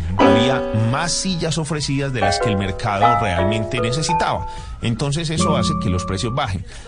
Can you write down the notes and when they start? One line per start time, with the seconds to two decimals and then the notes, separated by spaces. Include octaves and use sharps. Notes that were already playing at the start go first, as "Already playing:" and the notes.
0.19 B3 C#4 G4 B5
2.21 G#4 C#5 D#5 F5 G5
2.41 F#4 B4
3.01 D#5 F5 G#5 A#5 D#6 E6
3.37 F4 G#4 D5 E5
3.77 A4 B4
4.09 A5
5.37 F#2 F3 G#3 C#5 C#6 D6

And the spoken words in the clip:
Había más sillas ofrecidas de las que el mercado realmente necesitaba. Entonces eso hace que los precios bajen.